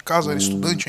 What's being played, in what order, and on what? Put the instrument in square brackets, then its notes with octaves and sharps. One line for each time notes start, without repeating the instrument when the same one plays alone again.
[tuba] G2